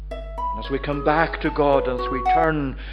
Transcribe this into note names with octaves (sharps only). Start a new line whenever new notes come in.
E5
B5
C#5
G#4
E5
A5
B4
F#4
F#5